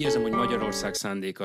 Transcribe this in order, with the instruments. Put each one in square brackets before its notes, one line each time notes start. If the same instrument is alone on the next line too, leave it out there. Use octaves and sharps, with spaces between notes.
[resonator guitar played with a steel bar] C#4 [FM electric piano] A4
[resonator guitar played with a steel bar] G3
C#4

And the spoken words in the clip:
érzem, hogy Magyarország szándéka